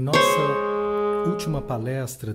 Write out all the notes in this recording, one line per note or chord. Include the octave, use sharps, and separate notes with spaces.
G#3 C5 C#5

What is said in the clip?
nossa última palestra